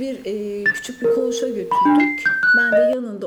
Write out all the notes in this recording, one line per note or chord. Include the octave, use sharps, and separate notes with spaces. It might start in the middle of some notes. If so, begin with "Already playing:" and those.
A6
A#4
B5
D4
C7
G6
F#6
D#5